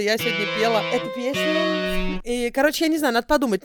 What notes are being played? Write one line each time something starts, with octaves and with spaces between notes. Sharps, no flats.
E3 B4
C5
C5
F#3 D#5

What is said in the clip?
Я сегодня пела эту песню. И, короче, я не знаю, надо подумать.